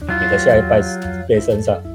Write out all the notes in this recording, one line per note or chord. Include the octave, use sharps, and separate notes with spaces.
F#3 F4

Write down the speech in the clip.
你的下一代辈身上，